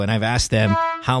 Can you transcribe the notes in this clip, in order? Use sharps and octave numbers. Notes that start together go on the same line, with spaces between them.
E4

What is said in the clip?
and I've asked them how